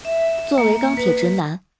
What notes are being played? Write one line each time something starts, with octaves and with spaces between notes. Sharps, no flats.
E5
A#3
B4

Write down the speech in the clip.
作为钢铁直男，